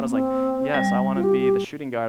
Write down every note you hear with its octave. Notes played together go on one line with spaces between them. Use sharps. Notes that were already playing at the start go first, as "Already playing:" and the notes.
Already playing: A#3
C4
G3
F4
G4
G4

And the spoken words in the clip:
And I was like, yes, I want to be the shooting guard.